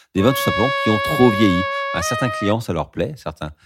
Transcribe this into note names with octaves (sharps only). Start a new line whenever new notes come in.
C#5
D#5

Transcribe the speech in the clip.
Des vins tout simplement qui ont trop vieilli. Ben, certains clients, ça leur plaît, certains